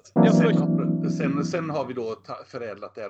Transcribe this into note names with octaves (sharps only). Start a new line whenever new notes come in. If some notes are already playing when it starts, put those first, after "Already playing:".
E3 F#3 A#3 C4 D4 E4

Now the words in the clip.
jag sen, har, sen, sen har vi då ta, förädlat det.